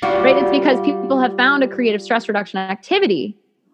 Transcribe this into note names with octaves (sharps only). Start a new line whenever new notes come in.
G3 F4 F#4